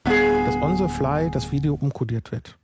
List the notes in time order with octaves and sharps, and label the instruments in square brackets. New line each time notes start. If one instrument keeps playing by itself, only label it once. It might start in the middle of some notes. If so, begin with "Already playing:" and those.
[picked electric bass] D1 B3 [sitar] G3 G#4